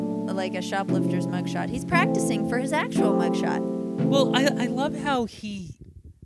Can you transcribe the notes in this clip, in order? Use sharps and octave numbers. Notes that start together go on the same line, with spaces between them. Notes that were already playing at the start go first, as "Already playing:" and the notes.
Already playing: A#2 F#3 A3 D4
C3 F3 G#3 C#4 E4
E3 A3 C4
F#3 A3 C4 E4 G4
C#3 E3 A3 C4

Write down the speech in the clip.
like a shoplifter's mugshot. He's practicing for his actual mugshot. Well, I I love how he